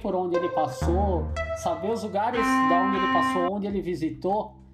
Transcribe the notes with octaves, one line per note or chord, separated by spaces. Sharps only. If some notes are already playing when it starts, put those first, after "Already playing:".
C5
D#2
E5
C4
C4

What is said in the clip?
por onde ele passou, saber os lugares da onde ele passou, onde ele visitou,